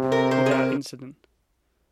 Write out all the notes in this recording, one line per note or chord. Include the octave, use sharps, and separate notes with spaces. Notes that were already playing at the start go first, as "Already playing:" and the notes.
Already playing: C3
A#4
C5
G#4
A#4